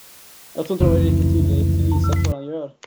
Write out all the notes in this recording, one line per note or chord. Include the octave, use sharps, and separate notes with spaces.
F1 C#2 E3